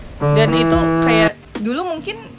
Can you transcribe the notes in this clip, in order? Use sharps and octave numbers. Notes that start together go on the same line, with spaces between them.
D3
E3